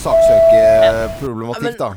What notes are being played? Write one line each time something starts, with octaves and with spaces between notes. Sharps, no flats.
E5